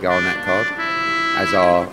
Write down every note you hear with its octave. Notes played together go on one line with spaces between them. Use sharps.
D4
D4
E4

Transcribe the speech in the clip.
go on that card, as are